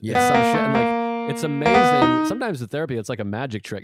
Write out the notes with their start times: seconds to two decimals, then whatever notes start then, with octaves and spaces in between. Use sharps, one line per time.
0.15 B3
0.34 A#3
0.54 A3
0.75 A#3
1.66 A#3
1.74 B3
2.02 D#4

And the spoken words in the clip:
Yeah. It's some shit. And like, it's amazing. Sometimes the therapy, it's like a magic trick.